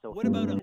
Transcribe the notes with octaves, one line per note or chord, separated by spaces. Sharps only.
G2